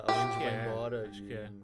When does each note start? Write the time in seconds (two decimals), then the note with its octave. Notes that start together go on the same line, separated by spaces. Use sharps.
0.08 G4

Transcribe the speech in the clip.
a Acho Wendy que vai é, embora. Acho e... que é.